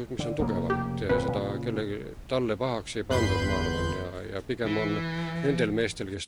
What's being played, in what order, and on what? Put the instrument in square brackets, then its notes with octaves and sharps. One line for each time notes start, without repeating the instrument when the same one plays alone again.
[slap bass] D3
F1 C#3 A#3
[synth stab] G4
[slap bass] D1 A#2 C4 [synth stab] B4
[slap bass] A#2 C#3
[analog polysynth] G1 E2 B4 B5 C6 G6
[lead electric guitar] E3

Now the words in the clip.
mis on tugevamad ja seda kellegi, talle pahaks ei pandud, ma arvan, ja, ja pigem on nendel meestel, kes